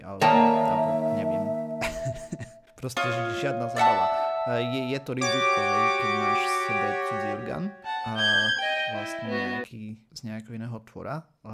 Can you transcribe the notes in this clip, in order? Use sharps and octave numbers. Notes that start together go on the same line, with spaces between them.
D#3 A#3 C#5 D#5 E5 G5 A5
F4 C#5 D#5
D5 E5 F#5 A5
F#4 G4 C#5 D6
F#5 A5
G6 G#6
D#5 G5
E4
B3 F#4